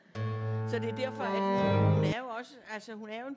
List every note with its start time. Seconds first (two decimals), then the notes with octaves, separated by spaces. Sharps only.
0.15 A2
1.21 G3
1.58 G#2 D#3 C4